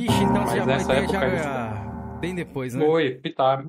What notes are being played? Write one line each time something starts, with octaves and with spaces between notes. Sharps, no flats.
D#2 C3 G3 A#5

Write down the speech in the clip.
Ixi, então Mas você já foi época, já bem depois, né? Foi, tarde.